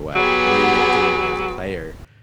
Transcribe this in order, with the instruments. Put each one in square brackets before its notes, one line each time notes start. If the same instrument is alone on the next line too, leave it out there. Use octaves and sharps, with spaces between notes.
[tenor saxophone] F#3 [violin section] B3 G4 G#4